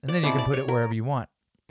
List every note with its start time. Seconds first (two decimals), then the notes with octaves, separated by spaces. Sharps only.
0.08 D5
0.23 B2 G#3 C4 E4 D5
0.38 D5
0.53 C#5
0.68 A#4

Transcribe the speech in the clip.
And then you can put it wherever you want.